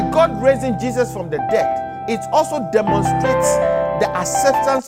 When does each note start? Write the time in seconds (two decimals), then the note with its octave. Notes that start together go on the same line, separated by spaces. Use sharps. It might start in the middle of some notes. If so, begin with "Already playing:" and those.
Already playing: C2 C3 E3 G5
1.39 G5
1.49 E5
1.61 G5
2.87 C2 C3 E3 A5
3.05 G5
3.24 C5
3.43 D5
3.62 E5
4.35 G5
4.54 A5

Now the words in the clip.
God raising Jesus from the dead, it also demonstrates the acceptance